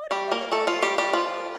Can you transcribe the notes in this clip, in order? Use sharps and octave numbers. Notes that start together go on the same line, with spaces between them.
G3 G4
A#3 A#4
A3 A4
F3 F4
G3 G4
G3 G4
F3 F4